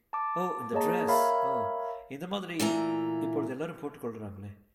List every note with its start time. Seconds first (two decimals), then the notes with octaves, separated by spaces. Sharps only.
0.13 A5 D6
0.73 A#3 G#4 C#5 D#5 A5 A#5
1.08 A#4 C#5 E5 F5 A#5 B5
2.60 A#2 E3 A3 A#5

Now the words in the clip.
ஓ இந்த ட்ரெஸ் ஓ இந்த மாதிரி இப்பொழுது எல்லோரும் போட்டுக்கொள்கிறாங்களே